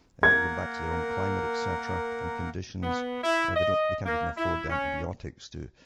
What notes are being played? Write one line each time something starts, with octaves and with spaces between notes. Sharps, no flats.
A#3 A#4 F#5 G#6
B3
E4
D#5
A#3
E4
C#4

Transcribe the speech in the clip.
uh, go back to their own climate, etc., and conditions, uh, they don't, they can't even afford the antibiotics to,